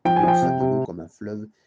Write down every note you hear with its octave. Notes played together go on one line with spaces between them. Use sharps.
F3 G5
G#5
F3 G5
C3
C3